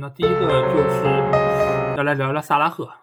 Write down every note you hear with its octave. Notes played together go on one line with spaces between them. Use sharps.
C#2 A4
C3
C5
F#3
A4
C3
C#2 G#4
C#2
D#5
C#2
D#5
C3